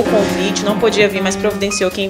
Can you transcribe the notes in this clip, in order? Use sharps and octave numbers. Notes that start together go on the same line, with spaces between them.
F3 F#3 C4 C#4 D#4
G3
D#6 D#7